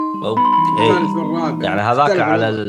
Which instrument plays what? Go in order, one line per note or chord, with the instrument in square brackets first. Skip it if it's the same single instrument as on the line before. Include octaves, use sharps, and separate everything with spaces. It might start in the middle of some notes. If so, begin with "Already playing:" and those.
Already playing: [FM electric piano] D#4 [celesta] C6
[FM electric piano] G3
[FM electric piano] B3 [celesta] B5
[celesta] C6
B5
[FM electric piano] E3
[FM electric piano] D#4 [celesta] A#5
[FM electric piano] G3
B3
E3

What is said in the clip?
okay. الثالث والرابع. يعني هذاك على